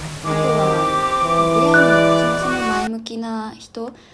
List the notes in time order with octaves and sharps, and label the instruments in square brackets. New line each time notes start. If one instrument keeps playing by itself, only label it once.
[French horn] D#3 [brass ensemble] G#3 [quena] D6
[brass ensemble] C4 G4
[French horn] E3
[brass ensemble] G#3 B4 D5 [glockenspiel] F#6
[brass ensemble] F#4